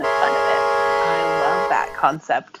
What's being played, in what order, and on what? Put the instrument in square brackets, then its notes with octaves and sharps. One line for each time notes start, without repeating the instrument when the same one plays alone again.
[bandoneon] G#4 A#4 C#5 E5 C6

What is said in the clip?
the fun of it. I love that concept